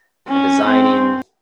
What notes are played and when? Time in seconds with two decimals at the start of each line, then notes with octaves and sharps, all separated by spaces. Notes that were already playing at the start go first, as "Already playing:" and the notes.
0.28 C#4
0.66 C4